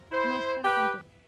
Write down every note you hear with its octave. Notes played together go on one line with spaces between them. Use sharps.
E4 C5
G4 B4